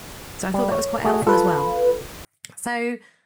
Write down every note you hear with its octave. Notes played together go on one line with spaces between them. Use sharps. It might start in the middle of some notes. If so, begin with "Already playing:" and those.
G3
C#5
A3 F#4 G#4
F4 A4 B4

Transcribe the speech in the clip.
So I thought that was quite helpful as well. So